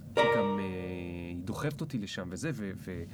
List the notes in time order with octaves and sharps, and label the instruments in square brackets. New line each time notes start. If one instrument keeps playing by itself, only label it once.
[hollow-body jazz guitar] A#4 D5 A#5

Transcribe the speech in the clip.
היא גם אה, היא דוחפת אותי לשם וזה, ו,